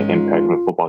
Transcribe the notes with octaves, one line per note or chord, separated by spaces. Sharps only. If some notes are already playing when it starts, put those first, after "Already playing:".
Already playing: G#2 D#3 G#3 C#4
F4
F4